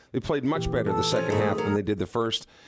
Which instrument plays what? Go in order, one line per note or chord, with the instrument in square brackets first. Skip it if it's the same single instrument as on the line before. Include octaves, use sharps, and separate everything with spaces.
[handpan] A#2 E3 G4
A4
[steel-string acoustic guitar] F3 C#4
[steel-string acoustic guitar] G#2 A3 [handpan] G#4
[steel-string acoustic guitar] F#3 [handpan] A#4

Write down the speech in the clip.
They played much better the second half than they did the first.